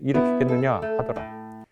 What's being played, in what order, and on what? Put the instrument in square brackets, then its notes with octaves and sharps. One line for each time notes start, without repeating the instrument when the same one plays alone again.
[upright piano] B3 [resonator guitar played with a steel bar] E4
[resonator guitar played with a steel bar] A4
A3
A2